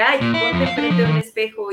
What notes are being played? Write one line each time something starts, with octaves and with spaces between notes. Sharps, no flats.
A#2
E4
F2
F5
D4
F3
D#3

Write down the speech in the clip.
ay, ponte enfrente de un espejo